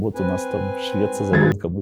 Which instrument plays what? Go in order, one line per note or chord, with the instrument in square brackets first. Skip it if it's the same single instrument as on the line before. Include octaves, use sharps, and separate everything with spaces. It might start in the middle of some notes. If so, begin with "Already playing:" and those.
[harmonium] C4 B4 G#5
[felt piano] G#1 G#6 A6